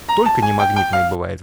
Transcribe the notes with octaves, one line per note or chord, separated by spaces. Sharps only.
A#5
A5
G#5
G5
G5
F5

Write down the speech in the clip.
только не магнитные бывают.